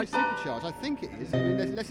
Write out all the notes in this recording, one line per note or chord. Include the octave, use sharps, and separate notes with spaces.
D4 B4 A#5
C3 D#5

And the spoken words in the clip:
I- supercharged. I think it is. I mean, unless